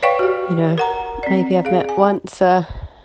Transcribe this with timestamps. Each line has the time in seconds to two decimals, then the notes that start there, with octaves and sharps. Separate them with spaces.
0.02 B4 C#5 D5 F5 G5 C#6
0.19 F#4 G4
0.78 A#4 F#5 A#5
1.23 C4 D5
1.65 G#4 F5
1.89 G#5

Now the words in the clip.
you know, maybe I've met once, uh,